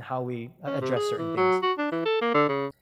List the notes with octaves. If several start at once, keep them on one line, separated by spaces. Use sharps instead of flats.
C#4
C3
G#4
E3
F#3
F#4
D4
E3
A4
A#3
D3
C#3